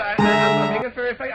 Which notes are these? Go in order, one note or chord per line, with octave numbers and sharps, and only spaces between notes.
D3 G#3 G#4 E5 A#5